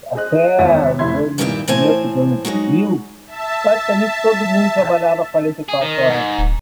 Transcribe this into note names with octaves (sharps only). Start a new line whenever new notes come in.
G#4 C5 D#5 F#6
G#1 E2 C#5 E5 A6
F1 E4 E5 B5 C6 G#6
G2 A#2 D#3 E3 G4 E5
A2 E3 C4 C5 G#5 A5
F#3 G#3 D#4 F#4
E5 A5
G#4
D#3
G#2
D1